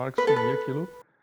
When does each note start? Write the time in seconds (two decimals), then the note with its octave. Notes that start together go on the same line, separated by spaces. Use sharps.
0.18 B4
0.27 A4
0.36 B4